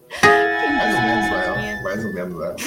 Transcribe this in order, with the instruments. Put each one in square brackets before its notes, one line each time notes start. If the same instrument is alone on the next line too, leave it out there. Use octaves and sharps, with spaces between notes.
[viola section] E4 F#5 G#5 [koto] G#4 [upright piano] F5 A#6 [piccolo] A6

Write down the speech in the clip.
Quem Mais disse ou que eu tô menos ela, sozinha? mais ou menos ela.